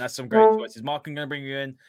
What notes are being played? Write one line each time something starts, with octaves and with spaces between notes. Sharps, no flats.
A3